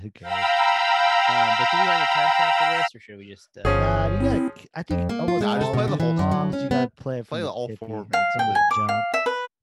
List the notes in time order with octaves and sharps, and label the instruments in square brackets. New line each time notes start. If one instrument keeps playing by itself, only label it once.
[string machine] F5 G5 A#5 B5 E6
[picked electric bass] G1 [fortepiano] F3 C#4 G#4
[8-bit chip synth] C4 E4
[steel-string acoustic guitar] F2
A#3
F4
G#3
A4
B2
D3
E3
F#2
F#3
C#4
B3
[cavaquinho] F5
G5
G#5
D6
F5
E5
B4